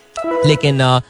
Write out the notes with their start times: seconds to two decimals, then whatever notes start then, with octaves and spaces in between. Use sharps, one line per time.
0.17 E5
0.24 E4
0.31 B4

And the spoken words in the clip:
लेकिन